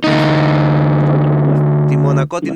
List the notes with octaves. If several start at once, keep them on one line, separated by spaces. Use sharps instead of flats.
D2 D#4